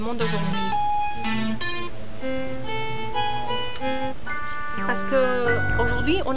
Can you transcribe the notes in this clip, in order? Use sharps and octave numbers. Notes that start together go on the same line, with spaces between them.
E3
A4
G#5
A3
F4
C4
A4
B4 G#5
B4
C4 G#5
D4 F#6 C7
G3
G#4
G1 F#5 F#6 B6
A1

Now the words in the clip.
monde d'aujourd'hui. Parce que aujourd'hui, on